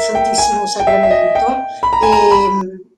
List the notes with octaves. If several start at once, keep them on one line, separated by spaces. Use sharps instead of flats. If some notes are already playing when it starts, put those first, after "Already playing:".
Already playing: A#4 E5
G5
G#5
G5
E5
E5
D#5
G5
B5
A#5
G#5
A#5
B5